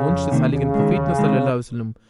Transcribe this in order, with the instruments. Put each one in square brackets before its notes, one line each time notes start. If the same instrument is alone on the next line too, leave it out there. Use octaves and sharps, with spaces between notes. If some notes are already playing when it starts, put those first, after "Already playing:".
Already playing: [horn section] C#3
[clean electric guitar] F2
C3 D#3 G3 A#3
[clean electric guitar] D#2 [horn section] C#3
[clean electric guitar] D#3 G#3
D#2
D#3 G#3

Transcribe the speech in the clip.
Wunsch des heiligen Propheten sallam,